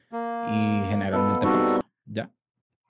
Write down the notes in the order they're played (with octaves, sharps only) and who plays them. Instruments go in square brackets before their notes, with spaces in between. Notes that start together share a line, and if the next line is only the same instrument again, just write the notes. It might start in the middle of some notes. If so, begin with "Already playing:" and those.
[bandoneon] A#3
[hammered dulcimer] B2 F4 B4 [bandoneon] A4
[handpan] G3 C4 D#4 [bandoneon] F#4 A4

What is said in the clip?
y generalmente pasa, ¿ya?